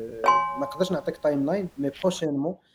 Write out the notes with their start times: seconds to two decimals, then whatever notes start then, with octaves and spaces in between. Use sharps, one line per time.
0.24 C#5 G#5 C6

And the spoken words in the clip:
ما نقدرش نعطيك timeline mais prochainement